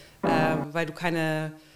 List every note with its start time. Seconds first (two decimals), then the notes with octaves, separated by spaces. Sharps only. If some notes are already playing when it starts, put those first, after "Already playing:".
0.23 E2 C#3 E3 G3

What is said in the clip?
äh, weil du keine